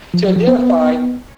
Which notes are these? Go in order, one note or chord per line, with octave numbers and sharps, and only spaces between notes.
F3
F#3
F3
B3
B3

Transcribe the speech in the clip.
to identify